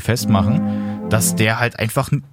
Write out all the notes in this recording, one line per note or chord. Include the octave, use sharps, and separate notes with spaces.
G#2 G#3 C4
G#2 F3 A3 C4